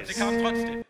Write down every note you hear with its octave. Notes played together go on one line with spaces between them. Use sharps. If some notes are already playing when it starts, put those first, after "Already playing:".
A#3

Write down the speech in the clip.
Und sie kamen trotzdem.